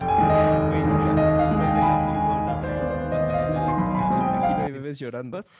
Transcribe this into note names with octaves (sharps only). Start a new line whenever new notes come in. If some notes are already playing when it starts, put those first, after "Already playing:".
Already playing: F1 G5
G#5
D#2 D#3 G#3
D#5
F1
D#2 D#3 G#3
D#2 D#5
F5
D#3 G#3
G5
G#5
D#2 B5
D#3 G#3 G#5
D#2 F5
C5
D5
D#3 B3
C5
D#2 D#5
D#5
F5
D#3 B3
G#5
C6
B1 B5
B5
G#5
B2 G#3 C4
G5
F5